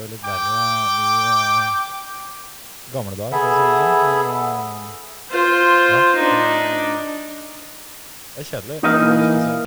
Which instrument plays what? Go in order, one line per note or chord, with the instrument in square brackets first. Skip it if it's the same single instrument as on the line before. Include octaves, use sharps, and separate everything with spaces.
[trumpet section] G5 D6
[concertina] B3 G#4 A4 E5
[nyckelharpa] F4 C5
D4 D#4
[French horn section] E3 A#3 [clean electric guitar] D#4 D#5 F5